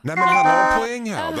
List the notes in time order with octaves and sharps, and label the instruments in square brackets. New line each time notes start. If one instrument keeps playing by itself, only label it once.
[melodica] F#4 [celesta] C6 C7
[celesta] G5 D7
[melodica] C4 D#4